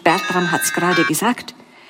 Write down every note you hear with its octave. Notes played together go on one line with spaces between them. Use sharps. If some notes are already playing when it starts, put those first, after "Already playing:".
D#6 A6 A#6 C#7 E7
G#6
G6 A6
C7
C#6 F6 F#6 G#6 A#6 D7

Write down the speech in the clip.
Bertram hat es gerade gesagt,